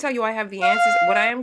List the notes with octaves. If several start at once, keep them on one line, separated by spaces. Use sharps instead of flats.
F5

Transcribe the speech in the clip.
tell you I have the answers. What I am